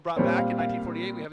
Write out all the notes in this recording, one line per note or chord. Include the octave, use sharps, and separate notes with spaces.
A#2 G3 C4 C#5
F5
F5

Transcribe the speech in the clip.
brought back in 1948, we have